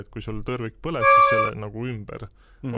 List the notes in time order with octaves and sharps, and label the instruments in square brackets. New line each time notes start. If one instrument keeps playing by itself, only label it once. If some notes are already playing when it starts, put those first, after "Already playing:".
[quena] C#5 [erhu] D6